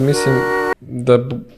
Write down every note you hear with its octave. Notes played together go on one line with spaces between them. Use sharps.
D4 F#4 A#4 F#6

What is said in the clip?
mislim da